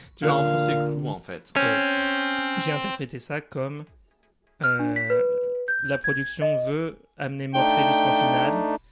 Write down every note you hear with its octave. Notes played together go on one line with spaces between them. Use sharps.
A#2 D3 F5
C4 C#4 C5
F6
D4
B6
B4
G6
G#6
D#5
A3 D4 D#4 G5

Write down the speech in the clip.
Tu Ça a enfoncé le clou, en fait. Ouais. J'ai interprété ça comme euh, la production veut amener Morphée jusqu'en finale